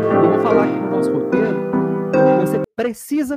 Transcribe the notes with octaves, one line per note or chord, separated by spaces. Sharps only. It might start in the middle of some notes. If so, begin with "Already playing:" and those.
Already playing: A2 F3 A3 G4 D#5
A2 F3 A3 D4 G4
C3 F3 A#3 D#4 A#4
C3 F3 A#3 D#4
E3 G3 B3 B4
E3 G3 B3
D#3 G3 C4 C5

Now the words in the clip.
E eu vou falar aqui no nosso roteiro que você precisa